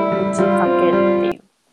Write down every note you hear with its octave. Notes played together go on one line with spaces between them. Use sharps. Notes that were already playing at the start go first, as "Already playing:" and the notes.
Already playing: G3 A3 E4
G3
G3 F4
C4
G3